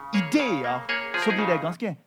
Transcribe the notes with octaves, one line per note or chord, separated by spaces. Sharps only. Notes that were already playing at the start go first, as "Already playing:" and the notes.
Already playing: C#3
A#3 G#4 C#5
C#3 C#5 F5
A#3
A#3 G#4 C#5
F3 G#4
A#4
D#4 G#4
C#3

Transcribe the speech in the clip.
ideer, så blir det ganske